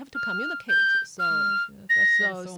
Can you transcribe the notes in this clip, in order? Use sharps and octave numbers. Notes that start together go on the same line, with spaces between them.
F6
G6
F6
A#6